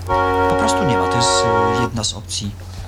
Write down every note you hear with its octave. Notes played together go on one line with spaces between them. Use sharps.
C#4 F#4 A#4